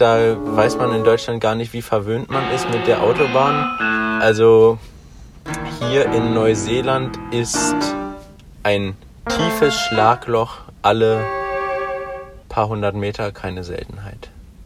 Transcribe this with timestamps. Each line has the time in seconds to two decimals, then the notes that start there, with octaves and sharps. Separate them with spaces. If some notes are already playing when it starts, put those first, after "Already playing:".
0.12 D4
0.30 C#3
0.46 A2
0.65 D5
0.79 C#4
0.92 C#4
2.34 F3 C#4 F#4
3.18 B3 C5 D#7
3.46 E6
3.80 A2 F#6 G#6 E7
5.46 A#2 D#3 E3
5.81 G#3 D5
6.05 G#2 B2 E3
7.54 A1 F3 A#3 D4 F4 A5
7.81 G3 D5
9.27 A#3 C4
9.40 A3 C5
9.61 F5
9.74 F5
9.95 E4 F#4
11.10 G4 C#5